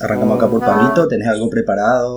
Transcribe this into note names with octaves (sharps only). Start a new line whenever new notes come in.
B2
B3
C#3 A3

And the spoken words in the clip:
Arrancamos acá por Pablito. ¿Tenés algo preparado?